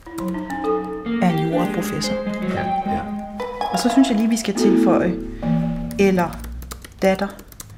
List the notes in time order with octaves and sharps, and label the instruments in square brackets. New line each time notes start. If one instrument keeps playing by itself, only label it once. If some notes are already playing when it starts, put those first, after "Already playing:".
[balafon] E4
F#3
D#4
C#4
A4
[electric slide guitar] A#3
G4
D4
G#3
C5
G#3
F#3
G5
G#3
[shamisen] B4
G#5
F5
E4
[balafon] A3 B3 E4 F#4 A4
E3 A#3 D5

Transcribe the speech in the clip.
af en juraprofessor. Ja. Ja. Og så synes jeg lige, vi skal tilføje, eller datter